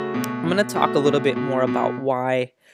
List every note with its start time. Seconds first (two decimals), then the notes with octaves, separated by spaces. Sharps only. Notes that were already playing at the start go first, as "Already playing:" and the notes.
Already playing: C#3 A3 F#4
0.14 B2
0.45 B2
0.75 A3 F#4
1.06 B2
1.36 B2
1.67 B2